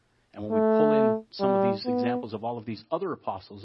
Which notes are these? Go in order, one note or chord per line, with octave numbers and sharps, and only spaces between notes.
A3
G3
B3